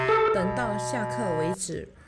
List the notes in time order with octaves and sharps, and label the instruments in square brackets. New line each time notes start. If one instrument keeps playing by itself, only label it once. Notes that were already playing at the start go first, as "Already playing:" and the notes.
Already playing: [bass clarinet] C3
[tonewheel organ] A4
[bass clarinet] B2